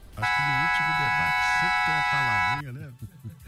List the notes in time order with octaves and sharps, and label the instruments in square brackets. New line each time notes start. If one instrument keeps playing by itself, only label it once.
[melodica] F#5 G#5 B5 E6